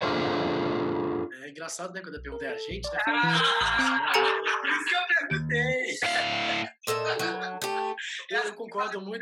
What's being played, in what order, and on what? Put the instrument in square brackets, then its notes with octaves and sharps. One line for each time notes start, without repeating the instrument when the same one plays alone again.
[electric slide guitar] D4 F4 G#4 A4 C5 C#5
[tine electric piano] B1
A#4
A4
A#1
D5
D4
E3
A#4
A1
C4
[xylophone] G4 A4 G#5 A#5 C#7 D#7
[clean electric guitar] D#2
[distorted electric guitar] A2 F5
[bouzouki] A#2 A4 D#5 E5
F#3
A3 G4